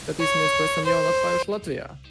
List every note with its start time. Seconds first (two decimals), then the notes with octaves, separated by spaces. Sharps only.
0.19 C#5
0.85 C5